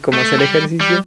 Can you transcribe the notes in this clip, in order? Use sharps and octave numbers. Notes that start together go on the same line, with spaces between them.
A3
G3
G3